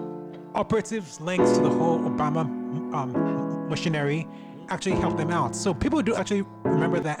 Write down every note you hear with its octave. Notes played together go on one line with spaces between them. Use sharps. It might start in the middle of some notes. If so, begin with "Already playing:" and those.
Already playing: D3 F3 A3
B2 G#3 B3 D4 F4
E3 G#3 C#4
A2 F3 G#3
C#3 F#3 A3